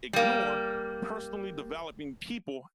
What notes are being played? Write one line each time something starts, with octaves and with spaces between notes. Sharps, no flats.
G3 A#3